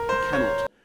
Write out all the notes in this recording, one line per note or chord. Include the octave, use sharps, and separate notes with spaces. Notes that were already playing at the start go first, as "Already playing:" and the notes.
Already playing: A#4
C5
C#5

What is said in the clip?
We cannot